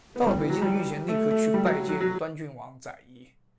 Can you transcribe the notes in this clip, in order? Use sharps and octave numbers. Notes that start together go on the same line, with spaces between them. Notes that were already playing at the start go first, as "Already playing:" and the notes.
B3
G3
E3
F#3
G3
A3
A3
G3
F#3
F#3
F#3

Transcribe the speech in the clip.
到了北京的玉贤立刻去拜见端郡王载宜、